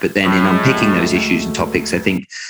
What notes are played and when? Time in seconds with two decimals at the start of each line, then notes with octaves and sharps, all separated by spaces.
0.24 A2 F3
0.51 G#3
0.76 D2
1.02 A3